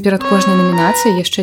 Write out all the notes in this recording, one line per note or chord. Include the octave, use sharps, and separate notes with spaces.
C4 C#5
B4 A#5